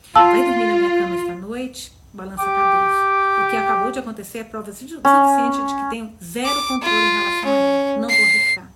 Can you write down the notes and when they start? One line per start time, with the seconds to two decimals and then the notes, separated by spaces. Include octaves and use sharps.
0.16 F4 F5 A5 E6
2.40 G4 G5 D6
5.05 C#4
6.45 D6
6.83 F4
7.45 C#4
8.09 C7